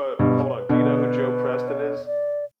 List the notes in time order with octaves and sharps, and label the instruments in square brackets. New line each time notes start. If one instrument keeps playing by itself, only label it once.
[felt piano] G2 B2 [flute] B4
[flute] C#5
B4
[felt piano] B2 D3
[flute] B4
C#5
D5